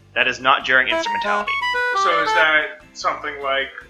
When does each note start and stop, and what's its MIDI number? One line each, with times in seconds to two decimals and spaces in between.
0.91 1.01 64
1.05 1.21 82
1.24 1.41 56
1.47 1.59 85
1.62 1.73 83
1.74 1.93 71
1.94 2.09 67
2.10 2.23 74
2.26 2.41 69